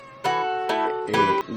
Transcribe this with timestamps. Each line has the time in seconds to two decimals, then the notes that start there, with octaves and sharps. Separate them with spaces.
0.24 E3 F#4 A4
0.69 A3 E4
1.14 E3 G4 B4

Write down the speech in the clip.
eh,